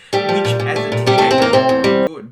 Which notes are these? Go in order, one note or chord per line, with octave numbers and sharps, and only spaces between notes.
G3 A3 G4
F3
A#2
A#2
A3
A#2
C3 G3 G4
E2 A3 A4
C4 C5
E2 A#3 A#4
C3 C4 C5
E2
G3